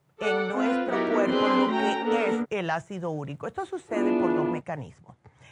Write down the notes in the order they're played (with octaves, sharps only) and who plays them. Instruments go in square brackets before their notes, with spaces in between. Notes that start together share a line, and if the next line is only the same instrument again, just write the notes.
[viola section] A4 D5 F#5
C4 F4 B4
F#3 B3 D#4 E4 G4 A#4
C4 D4 G#4 B4 C6
A3 C#4 F#4 G5 A#5
A#3 B3 D4 A4 A#4
[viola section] B3 D4 [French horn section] E4 F4 G#4